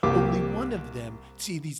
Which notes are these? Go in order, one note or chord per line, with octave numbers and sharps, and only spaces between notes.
C2 A#3 G4 D6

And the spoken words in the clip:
Only one of them, see, these